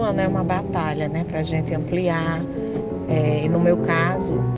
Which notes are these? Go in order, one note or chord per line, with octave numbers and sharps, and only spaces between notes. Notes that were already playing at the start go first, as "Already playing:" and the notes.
Already playing: C#3
E3
G#3
F#2
G3
G3
G#3
E2
E2
B2
D3
D3
D3
F2
C#4
A3
G#3
F#2
B2
G#3
A2
A3
C3
C3
C2
B2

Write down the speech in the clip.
ano é uma batalha, né, para a gente ampliar. É, e no meu caso,